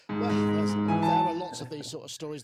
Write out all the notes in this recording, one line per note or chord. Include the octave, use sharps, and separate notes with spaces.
G#2
G#2
G#2
G#2
E3 G#5
A5